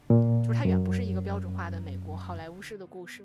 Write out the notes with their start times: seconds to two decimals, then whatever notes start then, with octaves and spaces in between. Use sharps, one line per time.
0.10 A#2
0.65 F#2